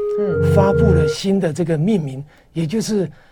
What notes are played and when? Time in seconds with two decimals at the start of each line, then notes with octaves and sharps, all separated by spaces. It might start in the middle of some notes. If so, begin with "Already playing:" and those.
Already playing: G#4
0.30 F#2 C#3 E3 A#4
0.68 E2 C#3 E3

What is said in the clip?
嗯发布了新的这个命名，也就是